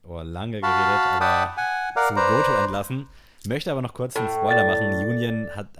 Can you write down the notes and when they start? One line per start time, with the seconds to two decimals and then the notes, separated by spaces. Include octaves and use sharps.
0.63 F#4 F5 A5 B5
1.21 D5 F#5 G5 A5 B5 D#6
1.57 F#5 G#5
1.96 A#4 D5 F5 F#5
2.16 B4 C5 D5 A#5
4.16 A2
4.49 D5 A6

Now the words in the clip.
oh, lange geredet, aber zu Goto entlassen. Möchte aber noch kurz einen Spoiler machen. Union hat